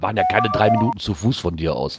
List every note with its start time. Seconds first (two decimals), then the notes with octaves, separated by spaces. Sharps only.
0.18 F#5
0.38 D6
0.53 D#5
0.64 F5
0.76 A#5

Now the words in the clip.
Da waren ja keine drei Minuten zu Fuß von dir aus.